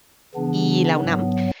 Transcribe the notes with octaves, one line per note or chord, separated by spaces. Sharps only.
C#3 E3 B3 D4
G#2 F#3 B3